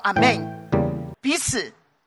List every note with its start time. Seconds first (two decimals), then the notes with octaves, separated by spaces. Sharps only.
0.16 A2 E3 A3 G5
0.72 E2 C#3 G3 A#3